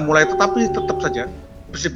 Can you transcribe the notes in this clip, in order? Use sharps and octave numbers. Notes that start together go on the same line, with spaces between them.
F#4 G4 G5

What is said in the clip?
mulai, tetapi tetap saja prinsip